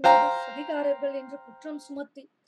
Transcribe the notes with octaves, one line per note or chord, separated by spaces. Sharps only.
C5 F5 G5 A#5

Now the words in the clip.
மீது சதிகாரர்கள் என்று குற்றம் சுமத்தி